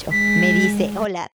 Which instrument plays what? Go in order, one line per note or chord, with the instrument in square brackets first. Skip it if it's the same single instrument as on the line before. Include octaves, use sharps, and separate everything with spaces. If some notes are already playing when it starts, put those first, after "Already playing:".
[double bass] G#3 [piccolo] B6